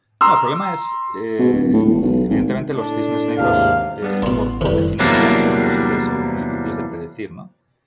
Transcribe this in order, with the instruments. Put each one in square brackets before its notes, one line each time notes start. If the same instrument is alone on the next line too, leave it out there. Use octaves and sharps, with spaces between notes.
[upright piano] A#5 C6 E6
[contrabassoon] B2
D1
A2
E1
B1
G#1
[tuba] A2 [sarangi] D4
[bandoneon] D#2 G#2 C3 [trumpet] F5
[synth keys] G3 B3 D4
[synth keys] A1 [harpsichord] G2 B2 [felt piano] B3 C6
[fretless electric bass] F#1 D#3 [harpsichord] C3 G3 [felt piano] E4 A4 B4
[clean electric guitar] E2 C3 F#3 G3 A#3 D4